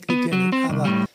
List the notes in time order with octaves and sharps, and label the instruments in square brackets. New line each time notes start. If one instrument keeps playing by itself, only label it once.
[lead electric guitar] B3
F#3
C4
C2 F#2
A2 G3